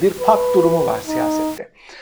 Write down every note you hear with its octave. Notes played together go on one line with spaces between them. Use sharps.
B4
D#4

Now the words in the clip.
Bir pat durumu var siyasette.